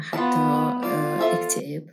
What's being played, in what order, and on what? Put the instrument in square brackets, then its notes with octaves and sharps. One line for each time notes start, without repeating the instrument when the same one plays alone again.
[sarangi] B3 [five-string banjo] F4 A5
[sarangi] F4 [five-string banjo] D5
[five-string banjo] F3 A4 E5